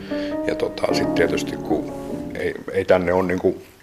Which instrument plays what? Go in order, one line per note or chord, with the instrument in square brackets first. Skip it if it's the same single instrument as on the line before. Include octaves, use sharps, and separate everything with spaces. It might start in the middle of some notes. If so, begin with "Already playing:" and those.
Already playing: [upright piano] G2 D#3 G3
D4
D#4
D2 C#3 F3 D4
D#4
D4
C#4
D#4
D4
C#4
E2 C3 F3 G#3 D4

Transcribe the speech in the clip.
Ja tota, sitten tietysti kun ei, ei tänne ole niin